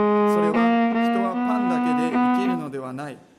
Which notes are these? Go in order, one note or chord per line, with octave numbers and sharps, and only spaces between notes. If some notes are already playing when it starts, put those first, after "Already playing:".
Already playing: G#3
A#3
A#3
B3
B3